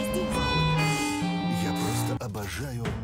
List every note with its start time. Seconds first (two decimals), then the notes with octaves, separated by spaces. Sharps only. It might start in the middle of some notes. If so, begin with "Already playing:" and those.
Already playing: G#3 C5
0.10 D2
0.32 C#2 B4
0.55 D#3
0.76 D4 G#4
0.99 D4
1.21 F3 G4
1.43 F3
1.66 D4
1.88 A#2